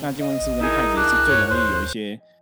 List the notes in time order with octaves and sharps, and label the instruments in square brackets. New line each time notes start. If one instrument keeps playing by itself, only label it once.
[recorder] D#5
[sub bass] A1
[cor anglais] D#4 [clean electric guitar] E4 G#4 A#4
[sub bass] C2 [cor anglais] D4 [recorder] F#6
[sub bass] G2 [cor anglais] C#5
[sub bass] D#2 [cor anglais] C5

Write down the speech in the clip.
那济公师傅跟太子也是最容易有一些